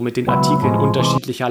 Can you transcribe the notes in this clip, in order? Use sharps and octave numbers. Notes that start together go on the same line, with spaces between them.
C#2 B2 F#3 B3 E4
A2 F3 G#3
C3 E3 G#3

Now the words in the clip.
mit den Artikeln unterschiedlicher